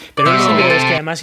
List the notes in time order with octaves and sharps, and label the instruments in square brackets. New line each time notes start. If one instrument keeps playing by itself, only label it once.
[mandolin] D5
[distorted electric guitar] C3 [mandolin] C5 E5
[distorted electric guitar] B2
A2
C3
[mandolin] A4 C5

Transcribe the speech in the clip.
Pero luego, sí, pero es que además